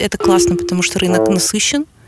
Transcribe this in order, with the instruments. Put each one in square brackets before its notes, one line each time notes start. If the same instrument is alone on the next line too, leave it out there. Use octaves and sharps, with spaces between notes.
[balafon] F4 G#4
[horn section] A2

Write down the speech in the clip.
Это классно, потому что рынок насыщен,